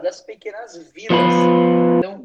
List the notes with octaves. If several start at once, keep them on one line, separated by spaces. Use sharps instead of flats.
F3 B3 F4 B4